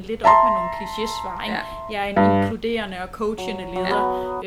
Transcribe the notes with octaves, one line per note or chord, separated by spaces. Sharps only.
E5 A5 A#5 C6
G2
F#3
F#3
B3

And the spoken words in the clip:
lidt op med nogle kliché-svar. Ja. Jeg er en inkluderende og coachende leder, ja.